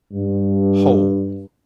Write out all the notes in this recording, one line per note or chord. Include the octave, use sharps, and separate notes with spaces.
G2